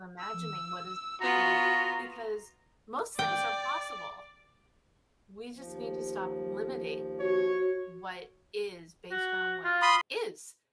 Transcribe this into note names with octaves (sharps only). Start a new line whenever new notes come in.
E6
B3 F4 F#4 A#5
D5 G5
D#2 F3
F#4 C#5
F#4
F4
B5 C6 D#6